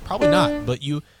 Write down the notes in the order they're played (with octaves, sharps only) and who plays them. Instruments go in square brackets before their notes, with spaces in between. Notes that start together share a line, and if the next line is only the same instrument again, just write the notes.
[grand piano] D4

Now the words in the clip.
Probably not, but you